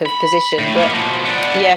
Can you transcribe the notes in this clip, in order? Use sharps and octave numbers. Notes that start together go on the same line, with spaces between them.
B5
A2
A#3 B3
B2 F3
B3 D4